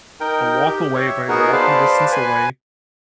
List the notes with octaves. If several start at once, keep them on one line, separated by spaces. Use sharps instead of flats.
D#4 A#4 G5
G4
C#5 E5
B3 D#4 F#4 G#4 A#4
B4 C5 D5 F5 A5
B4 G#5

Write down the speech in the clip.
a walk away, right, a walking distance away,